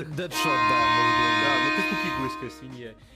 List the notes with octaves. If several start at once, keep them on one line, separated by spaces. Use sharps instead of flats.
D#4 F4